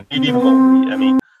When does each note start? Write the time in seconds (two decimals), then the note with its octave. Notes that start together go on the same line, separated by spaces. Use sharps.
0.13 C4
0.26 B3
0.39 C4
0.94 C4